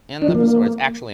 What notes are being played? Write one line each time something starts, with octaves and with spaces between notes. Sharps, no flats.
D4
F3
A#3